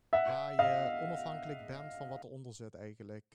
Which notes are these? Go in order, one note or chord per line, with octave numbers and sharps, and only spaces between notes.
E5 F#5
D#5 F5